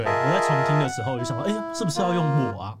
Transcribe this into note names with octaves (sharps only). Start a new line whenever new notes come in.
F4 G#4 A#4 D#5 E5 A5
F#5
E4
A#3 F4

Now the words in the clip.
嗯、对，我在重听的时候有想到，哎，是不是要用我啊？